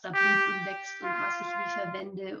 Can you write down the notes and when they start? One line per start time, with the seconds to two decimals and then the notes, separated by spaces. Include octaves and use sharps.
0.14 G4
1.03 F4
1.47 F4